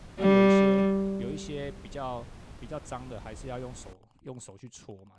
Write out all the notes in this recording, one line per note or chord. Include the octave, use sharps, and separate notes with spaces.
G3